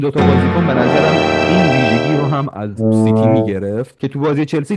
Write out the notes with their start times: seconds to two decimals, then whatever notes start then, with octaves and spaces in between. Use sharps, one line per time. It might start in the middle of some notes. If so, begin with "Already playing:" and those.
0.18 F#2 B2 F3 A3 F#5
0.75 D#2 E5 G5 E6
2.78 A2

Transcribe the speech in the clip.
دوتا بازیکن به نظرم این ویژگی رو هم از سیتی می‌گرفت که تو بازی چلسی